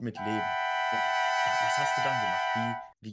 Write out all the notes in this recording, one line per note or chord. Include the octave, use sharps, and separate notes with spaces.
E5 F#5 G5 A5 B5